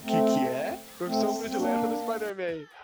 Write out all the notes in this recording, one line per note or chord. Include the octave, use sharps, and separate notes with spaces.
A3 C4
A3 C4
C4
A#3 D4